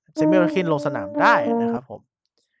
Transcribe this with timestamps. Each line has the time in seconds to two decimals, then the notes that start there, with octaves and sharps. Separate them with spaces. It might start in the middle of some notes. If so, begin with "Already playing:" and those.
0.18 D#4
0.50 D4
1.15 D4
1.46 A#3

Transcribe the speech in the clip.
Sammy Watkins ลงสนามได้นะครับผม